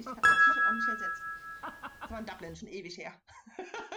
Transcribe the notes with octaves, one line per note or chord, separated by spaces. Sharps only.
E6 G#6